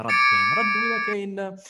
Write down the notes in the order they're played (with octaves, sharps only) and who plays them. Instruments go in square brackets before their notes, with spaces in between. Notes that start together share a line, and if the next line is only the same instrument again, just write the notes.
[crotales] D6 G#6 A6 C#7 D7